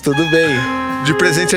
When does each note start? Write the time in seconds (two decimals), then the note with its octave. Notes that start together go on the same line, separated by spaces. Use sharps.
0.12 G#5
0.55 C4
1.06 G#4